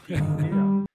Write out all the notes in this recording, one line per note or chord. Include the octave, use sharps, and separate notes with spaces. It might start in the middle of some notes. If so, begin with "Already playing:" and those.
G2 D3 D#3
G3